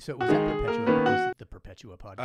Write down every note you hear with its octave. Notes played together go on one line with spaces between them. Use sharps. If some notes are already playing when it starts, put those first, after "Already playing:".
F#4
D#3 G#3 D#4 G#4
G#4
A#3 A#4
D#3 A#3 B3 C#4 B4
F#4 F#5